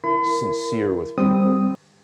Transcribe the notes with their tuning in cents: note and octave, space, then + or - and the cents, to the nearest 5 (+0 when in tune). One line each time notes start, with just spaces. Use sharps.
E4 +25 A#4 +0 B5 +45
G3 +5 C4 -10 D#6 +0